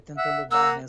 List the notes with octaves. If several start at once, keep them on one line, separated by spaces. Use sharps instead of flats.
E5 F#5
A#3 F#5 E6